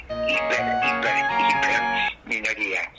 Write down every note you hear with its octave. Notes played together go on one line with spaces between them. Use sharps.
A#2 D#5
A#3 C#4 G#4 C#5
A#2 F#5
A#3 C#4 G#4 C#5
C#3 G#5
F#3 A#3 A#5
C#3 G#5
F#3 A#3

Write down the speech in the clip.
hiper, hiper, hiper minoría.